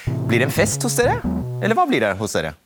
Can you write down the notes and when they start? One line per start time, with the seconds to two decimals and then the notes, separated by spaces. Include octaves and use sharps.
0.07 A2 C3 E3
0.56 D2 G#2
0.72 C#3
1.03 D2 A#2
1.24 D#2 F#3 G#3 B3
1.41 B2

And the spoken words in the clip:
Blir det en fest hos dere? Eller hva blir det hos dere?